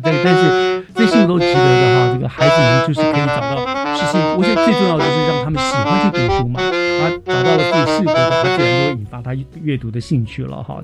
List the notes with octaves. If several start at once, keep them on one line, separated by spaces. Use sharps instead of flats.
E4
F3 F4
F#3 F#4
F#3 F#4
E3 E4
F3 F4
F#3 F#4
E3 E4
D#3 D#4
D3 D4
D3 D4
C#4
B3
C4
C#4
D3 D4
D3 D4
D#3 D#4
F3 F4
E3 E4
B3
E3 G3 B3
C4
C#4
D3 D4
F3 F4
G3 G4
F#3 F#4
F3 F4
F#3 F#4
F#3 F#4
F3 F4
E3 E4
D#3 D#4
D#4
E3 E4
E3 E4
F#3 F#4
F3 F4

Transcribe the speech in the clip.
这个，但是这辛苦都值得的哈。这个孩子们就是可以找到事情，我觉得最重要就是让他们喜欢去读书嘛。他找到了自己适合的，他自然就会引发他阅读的兴趣了哈。